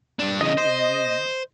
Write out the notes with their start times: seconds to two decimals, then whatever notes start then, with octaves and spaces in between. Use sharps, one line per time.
0.19 G2 D4
0.41 E2 C#3 D#5
0.57 C5